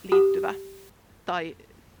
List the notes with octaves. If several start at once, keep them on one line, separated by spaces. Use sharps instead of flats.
G4